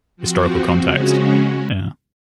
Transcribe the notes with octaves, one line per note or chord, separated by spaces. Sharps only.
F3 C4 F#4
C#3 G#3 C#4 F#4